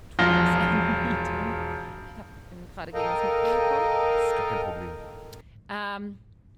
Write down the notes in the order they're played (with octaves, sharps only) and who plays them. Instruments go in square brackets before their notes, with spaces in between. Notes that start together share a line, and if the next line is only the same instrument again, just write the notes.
[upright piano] E1 F3 F4 A#6 G7
[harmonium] A4 A#4 D#5 F5 G5 A#5